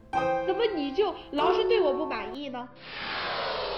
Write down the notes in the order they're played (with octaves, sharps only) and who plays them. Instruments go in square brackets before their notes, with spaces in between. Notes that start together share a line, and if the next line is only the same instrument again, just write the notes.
[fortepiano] E3 C5 D#6 [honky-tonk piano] G5
[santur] F#3 A3